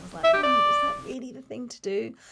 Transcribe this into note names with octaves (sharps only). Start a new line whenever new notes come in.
E5
G4
D5